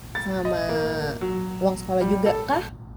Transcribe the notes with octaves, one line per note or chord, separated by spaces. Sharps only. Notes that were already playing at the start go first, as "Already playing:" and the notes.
A6
D#5
A#3
F#3
G3
A4